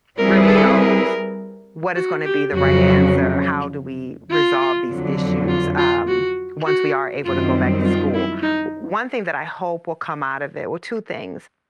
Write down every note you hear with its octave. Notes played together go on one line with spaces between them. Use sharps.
G3 C4 E4 G#4 A#4 B4
A4
A#4
F#4
G4
F2 C#3 F#3 F#4
F4
F2 D3 F#3
F4
F4
F#4
F#4
F#2 D#3 G3 C4 F4
F4
E4
D#4